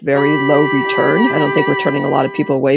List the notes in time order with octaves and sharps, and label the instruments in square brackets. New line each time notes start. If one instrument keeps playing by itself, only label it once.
[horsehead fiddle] G4 B5